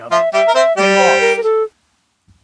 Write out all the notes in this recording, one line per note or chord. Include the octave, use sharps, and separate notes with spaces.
F3 F4 E5
G3 G4 E5
A#4
C4 C5 E5
G3 G4 D5
C5
A#4
A#4
A4